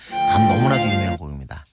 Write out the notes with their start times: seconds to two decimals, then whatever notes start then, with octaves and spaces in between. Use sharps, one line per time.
0.12 D2 D3 F3 G5
0.72 F5